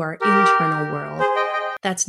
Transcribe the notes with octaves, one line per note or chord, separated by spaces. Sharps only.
G4 A#4
G#4 C5
D#5 G5
D#5 G5